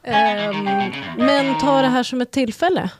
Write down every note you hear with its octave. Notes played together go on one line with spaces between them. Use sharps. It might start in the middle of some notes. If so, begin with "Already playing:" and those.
C#4 G#5
B3
E3
D#3
C#3 G5
B2
C#3
G2
E2
G2 D#5
E3
D#3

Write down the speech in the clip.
Ehm, men ta det här som ett tillfälle.